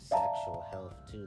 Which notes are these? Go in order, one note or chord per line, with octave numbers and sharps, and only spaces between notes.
D5 E5 F5 A5 A#5